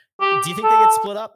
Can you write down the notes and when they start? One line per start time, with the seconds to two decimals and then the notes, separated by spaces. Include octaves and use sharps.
0.21 G4
0.64 A4